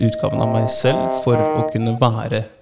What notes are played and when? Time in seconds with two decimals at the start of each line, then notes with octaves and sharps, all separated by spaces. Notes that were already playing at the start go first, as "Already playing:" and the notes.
Already playing: D#5
0.35 C3
0.83 C3 D#5
1.32 D#3
1.80 F#5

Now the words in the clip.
utgaven av meg selv for å kunne være